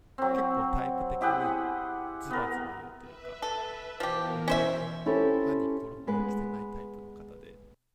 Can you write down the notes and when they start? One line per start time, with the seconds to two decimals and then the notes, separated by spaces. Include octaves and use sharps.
0.18 F#3 C4
1.21 E4 G4 G#4 F#5
2.31 B3 A#4
2.98 B4 E5
3.42 A4
4.00 B2 E3 F3 G4 A#4
4.48 C#4 C5 E5
5.06 C#4 E4 G4 A4 C5
6.07 G#3 B3 B4